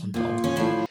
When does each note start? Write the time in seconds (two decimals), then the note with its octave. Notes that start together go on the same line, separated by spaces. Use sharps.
0.14 A#2 F3
0.44 C#4
0.56 A2 D4
0.60 F3